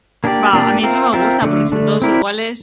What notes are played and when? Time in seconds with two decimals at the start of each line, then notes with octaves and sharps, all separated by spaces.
0.24 A#3 D4 G4 D5
0.53 A#3 D4 G4 D5
0.83 C4 F4 A#4 E5
1.13 C4 F4 A#4 E5
1.42 D3 A3 D4
1.72 D3 A3 D4
2.02 C4 E4 A#4 D5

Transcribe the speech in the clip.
Va, a mí eso me gusta porque son todos iguales.